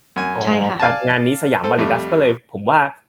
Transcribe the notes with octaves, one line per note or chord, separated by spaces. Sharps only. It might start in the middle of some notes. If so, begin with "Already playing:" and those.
F#2 G#5
D5 F5 G#5 A5
A4 C5
F2 G3 A3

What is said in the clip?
ใช่ค่ะงานนี้สยามวาลิดัสก็เลย ผมว่า